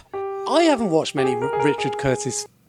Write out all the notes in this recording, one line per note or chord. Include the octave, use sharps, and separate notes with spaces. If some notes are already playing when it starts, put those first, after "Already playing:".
G4
G4
G#4
A#4
G#4
A#4
G#4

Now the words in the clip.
I haven't watched many R- Richard Curtis